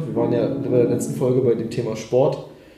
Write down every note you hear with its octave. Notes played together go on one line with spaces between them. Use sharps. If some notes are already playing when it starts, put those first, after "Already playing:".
Already playing: C#3
E3 G#3 C#4 E4
C#3
E3 G#3 C#4 E4
A2
F#3 B3 F#4
A2
F#3 B3 F#4